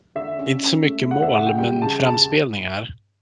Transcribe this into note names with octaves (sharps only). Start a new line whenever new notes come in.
D3 E5
C#4
C#4
A3
C#3 F#5
E5
C#3 F#5
G5
G3 G5
C#3 A5
C#3 A5